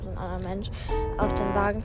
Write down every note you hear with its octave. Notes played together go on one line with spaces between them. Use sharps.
E1 D#4 A4 A5
E2 B2 C#4 E4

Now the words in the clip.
so ein anderer Mensch auf den Wagen